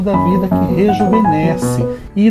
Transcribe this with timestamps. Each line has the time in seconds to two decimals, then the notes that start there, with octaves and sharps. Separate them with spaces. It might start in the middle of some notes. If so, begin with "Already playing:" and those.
0.13 F#2 B5
0.32 F#3 B3
0.51 F#2
0.69 F#3 B3
0.88 G#2 F#5
1.00 F#5
1.06 F#3 B3
1.13 B5
1.25 G#2 G#5
1.43 F#3
1.48 B3
1.62 B2
1.81 B3